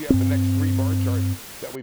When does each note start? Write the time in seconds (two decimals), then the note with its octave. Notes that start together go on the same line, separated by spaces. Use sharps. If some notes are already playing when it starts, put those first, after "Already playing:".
0.10 G2 C4